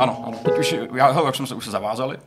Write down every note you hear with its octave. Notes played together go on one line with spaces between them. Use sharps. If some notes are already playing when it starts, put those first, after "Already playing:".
Already playing: B1 A#2
G#4 B4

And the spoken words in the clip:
Ano, ano. Teď už, já, hele, jak jsme se už se zavázali.